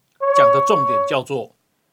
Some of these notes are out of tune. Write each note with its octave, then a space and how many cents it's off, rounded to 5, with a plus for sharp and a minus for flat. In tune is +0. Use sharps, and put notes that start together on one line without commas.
C#5 +15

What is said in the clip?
讲的重点叫做。